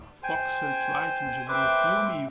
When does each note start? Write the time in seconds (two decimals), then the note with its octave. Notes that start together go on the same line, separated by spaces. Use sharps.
0.24 C5 G5 G#5
1.49 B4 C5 E5 G5 D6